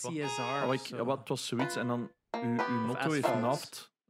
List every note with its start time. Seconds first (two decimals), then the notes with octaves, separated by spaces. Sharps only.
0.21 G#4 A#5
1.59 F4 B4
2.34 A#3
2.59 B3 G4 B4
3.23 F3 D4 E5 F5